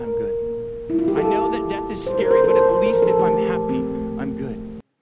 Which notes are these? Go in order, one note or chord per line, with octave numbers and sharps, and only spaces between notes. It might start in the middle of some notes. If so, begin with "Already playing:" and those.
Already playing: A#4
A#2
A#3
A#2
G3 E4
F4
G4
A#2 A4
A#3
A#2
G3
C5
A#2 A#4
C5
A#3 A4
C5
A#2 C5
A#4
F3
A4
A3 G4
A#2
A#2 C4
A3